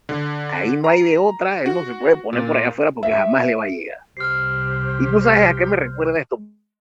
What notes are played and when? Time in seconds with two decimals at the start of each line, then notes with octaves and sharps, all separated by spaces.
0.09 D3
0.84 A#5
1.66 F#4
2.33 A#2
3.03 E5
4.17 C2 G4 C5 F6 C7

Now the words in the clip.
Ahí no hay de otra, él no se puede poner por allá afuera porque jamás le va a llegar. Y tú sabes a qué me recuerda esto,